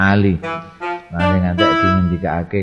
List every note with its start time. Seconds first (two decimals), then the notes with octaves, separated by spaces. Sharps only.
0.43 E3
0.81 F3
1.19 D4
1.59 E4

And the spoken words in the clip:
Ali. Nanti ngantek di ngendikake